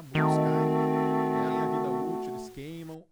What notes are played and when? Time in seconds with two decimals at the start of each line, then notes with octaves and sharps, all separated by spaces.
0.15 D#3 A3 C4 F#4